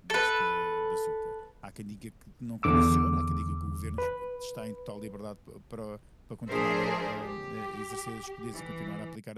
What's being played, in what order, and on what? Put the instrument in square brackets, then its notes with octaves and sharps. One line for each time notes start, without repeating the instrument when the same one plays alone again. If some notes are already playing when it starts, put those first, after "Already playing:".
[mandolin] A4 B4
[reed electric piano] E2 D3 D6 E6
B4
[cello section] F3 D4 G#4 A#4 C5 E5
G4
E3